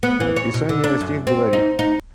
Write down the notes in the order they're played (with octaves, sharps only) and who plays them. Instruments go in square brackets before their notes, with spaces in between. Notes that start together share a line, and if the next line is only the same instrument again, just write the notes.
[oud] B3
E3
C#5
B2
D3
D4
F#2
C4
D#4
D#4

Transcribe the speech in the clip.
Писание стих говорит.